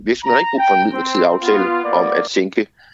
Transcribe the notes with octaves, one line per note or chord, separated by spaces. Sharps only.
A#5
G5
C4
B3 F4
A#3 B3 D5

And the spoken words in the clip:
Virksomheden har ikke brug for en midlertidig aftale om at sænke